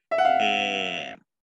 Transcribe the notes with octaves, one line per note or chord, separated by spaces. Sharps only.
E5
F#5
F5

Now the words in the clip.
Eh,